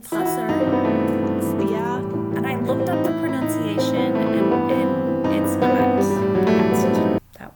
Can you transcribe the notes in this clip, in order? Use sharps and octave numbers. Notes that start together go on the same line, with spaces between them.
E3 E4
F#4
E3 E4
G2 D#4
C4
G2
B3
E3 A3
E3
G2
E3
E3 G3
E3
A2
A2
E3 G3
A2
A2 C4
C4
E3
D#4
A2 E4
A2
E4
A2 D#4
E3
A2 C4
A2 B3
E3 A3
A3
E3
G3
G2 B3
E3 C4
E3
E3
G2 D#4
G2
G2 B3
C4
G2 B3
E3 G3
G3
A2
G3
A2 F#3
A3
E3
A3
A2 B3
C4
E3
D#4